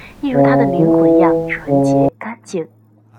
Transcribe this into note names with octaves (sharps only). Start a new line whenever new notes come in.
C#3
E3
C#3